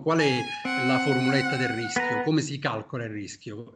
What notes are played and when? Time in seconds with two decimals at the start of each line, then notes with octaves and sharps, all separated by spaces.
0.19 G#5
0.65 C4 F#5
1.96 B3 B4 A#5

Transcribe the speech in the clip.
Qual è la formuletta del rischio? Come si calcola il rischio?